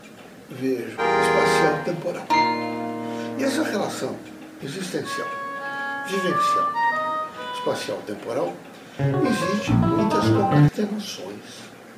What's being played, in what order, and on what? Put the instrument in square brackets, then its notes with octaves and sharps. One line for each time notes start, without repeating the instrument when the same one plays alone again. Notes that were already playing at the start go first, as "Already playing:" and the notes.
[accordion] E2 G3 F4 G#4 A#4 G5
[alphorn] A#2 [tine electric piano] D#4 C7 [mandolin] F4 [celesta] A#5
[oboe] C#5
C#4
C#5
D5
A#5
D#5
B4
[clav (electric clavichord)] C#3
F#4
C5
C#5
A#1
E4
A3
D#4
A2
C4
D3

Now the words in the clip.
vejo, espacial temporal. E essa relação existencial, vivencial, espacial temporal, exige muitas concatenações,